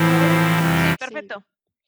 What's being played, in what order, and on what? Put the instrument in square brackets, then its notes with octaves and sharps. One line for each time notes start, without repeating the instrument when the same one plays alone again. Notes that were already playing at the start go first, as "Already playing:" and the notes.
Already playing: [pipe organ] A2 F3 C4 E4 [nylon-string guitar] E3
[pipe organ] F2 C3 G3